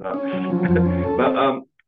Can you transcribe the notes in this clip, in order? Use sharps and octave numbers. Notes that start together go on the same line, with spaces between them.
C#4
F#3
F3
F2
C#4
A4
C4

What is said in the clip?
that. but um,